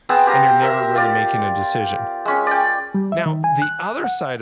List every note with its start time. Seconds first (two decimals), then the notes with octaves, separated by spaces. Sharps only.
0.09 B3 C4 G#4 E6
0.27 G4 C5 F5 A#5
0.62 A#4 E5
0.95 F4 D5
2.25 G#3 C#4
2.47 D5 G5
2.94 G3
3.12 E5
3.26 D#3
3.44 G#5
3.62 F#6
4.04 F#5